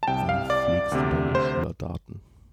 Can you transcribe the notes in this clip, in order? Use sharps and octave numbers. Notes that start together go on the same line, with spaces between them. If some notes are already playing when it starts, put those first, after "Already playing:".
A5
C2 C3 G5
F5
D5
D2 C3
C5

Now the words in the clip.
wie pflegst du deine Schülerdaten?